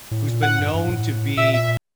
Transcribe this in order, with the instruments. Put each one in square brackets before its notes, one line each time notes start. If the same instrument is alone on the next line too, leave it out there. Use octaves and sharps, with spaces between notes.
[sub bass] A2
A#2
[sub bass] A2 [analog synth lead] F#5
[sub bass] G2
G2
G#2
A2
[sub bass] A#2 [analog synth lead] E5
[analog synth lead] E5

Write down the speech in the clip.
who's been known to be